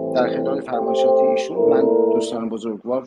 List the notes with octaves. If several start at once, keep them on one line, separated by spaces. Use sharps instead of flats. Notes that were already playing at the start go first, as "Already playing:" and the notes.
Already playing: A2 E3 G3 C4
A3 C4 G4 C5
A#2 A3 E4 A#4